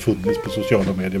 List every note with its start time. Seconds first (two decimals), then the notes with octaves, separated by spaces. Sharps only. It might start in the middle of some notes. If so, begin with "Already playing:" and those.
0.25 A#4
0.35 A4
0.46 C5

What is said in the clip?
funnits på sociala medier.